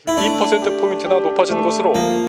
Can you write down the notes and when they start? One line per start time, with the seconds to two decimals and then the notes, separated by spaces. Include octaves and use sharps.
0.08 E4
0.17 A3 D4
0.62 G4
1.06 G4
1.50 A3
1.95 F3 A#3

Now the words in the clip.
2%포인트나 높아지는 것으로